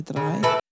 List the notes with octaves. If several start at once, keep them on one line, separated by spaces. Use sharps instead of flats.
C#3
E3 A3 A4 B4